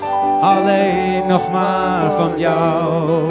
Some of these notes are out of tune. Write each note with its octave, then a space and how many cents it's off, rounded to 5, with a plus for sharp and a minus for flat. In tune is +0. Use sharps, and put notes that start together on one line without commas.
G5 +0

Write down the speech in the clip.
alleen nog maar van jou.